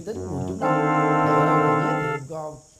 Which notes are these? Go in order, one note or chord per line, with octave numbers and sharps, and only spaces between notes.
F#2
D3 D#3 C4 A4 F5